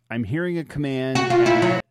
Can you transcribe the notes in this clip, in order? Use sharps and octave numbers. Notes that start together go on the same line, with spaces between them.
F#4
F4
E4
F#3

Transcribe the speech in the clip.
I'm hearing a command at,